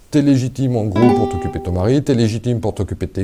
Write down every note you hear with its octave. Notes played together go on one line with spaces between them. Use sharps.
E4
B3
G4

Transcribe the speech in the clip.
T'es légitime en gros pour t'occuper de ton mari, t'es légitime pour t'occuper de tes